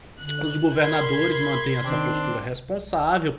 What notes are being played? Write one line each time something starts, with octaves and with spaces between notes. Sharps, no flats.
D3 F#6
A#4 B5 C6 G#6
D#3 C4 D4